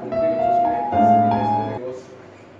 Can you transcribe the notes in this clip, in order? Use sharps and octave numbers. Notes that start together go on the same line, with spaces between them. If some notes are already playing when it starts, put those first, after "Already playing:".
Already playing: B2 A3
E5
F5
G#5
A2 G#3 D4 F5
G#5